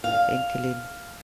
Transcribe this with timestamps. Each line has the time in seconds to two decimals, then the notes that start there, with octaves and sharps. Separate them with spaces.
0.04 F5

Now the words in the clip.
Enkelin.